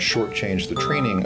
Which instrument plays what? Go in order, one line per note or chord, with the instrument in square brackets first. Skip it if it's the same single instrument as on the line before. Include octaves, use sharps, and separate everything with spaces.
[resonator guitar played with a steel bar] A4 F#5
[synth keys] C3 G3 [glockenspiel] D#6 E6